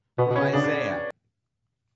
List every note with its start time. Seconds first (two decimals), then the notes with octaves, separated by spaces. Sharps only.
0.18 B2 B3
0.30 B2
0.36 C#4
0.41 C#3
0.53 C#3 D4
0.64 D4